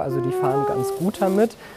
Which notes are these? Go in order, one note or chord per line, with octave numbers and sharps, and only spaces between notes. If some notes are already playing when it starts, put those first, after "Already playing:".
F4
F#4
G#4
G4
F4